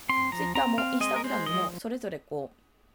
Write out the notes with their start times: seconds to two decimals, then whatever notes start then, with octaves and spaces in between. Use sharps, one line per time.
0.09 C4 C6
0.32 F3 A#5
0.55 C4 A#5
0.78 C4 F5
1.00 G#3 D#5
1.16 A#4
1.24 G#3 C5
1.46 F3 D#5